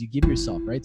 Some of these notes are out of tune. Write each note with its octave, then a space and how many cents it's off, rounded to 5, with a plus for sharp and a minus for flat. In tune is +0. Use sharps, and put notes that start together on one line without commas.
E4 +20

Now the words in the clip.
you give yourself, right?